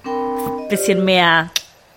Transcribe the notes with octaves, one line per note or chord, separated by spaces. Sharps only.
C4 D4 A#4 G5 B5
D#5
F4 G4 C5 D5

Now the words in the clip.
bisschen mehr